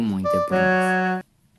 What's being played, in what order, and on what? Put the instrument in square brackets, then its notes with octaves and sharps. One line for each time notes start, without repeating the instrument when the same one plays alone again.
[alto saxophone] D5
[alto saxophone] F#3 [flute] C#5